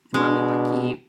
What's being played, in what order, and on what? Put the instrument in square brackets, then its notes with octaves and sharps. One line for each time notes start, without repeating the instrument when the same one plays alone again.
[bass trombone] B2 [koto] G#3 [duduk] D4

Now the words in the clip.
mamy taki